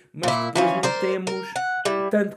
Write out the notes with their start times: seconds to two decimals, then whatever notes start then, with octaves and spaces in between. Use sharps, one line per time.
0.23 A#2 E4
0.55 E3 F3 C#4
0.83 A#4 C5 D5
1.27 A#4
1.56 F#5
1.85 G3 E4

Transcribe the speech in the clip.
mas depois não temos tanto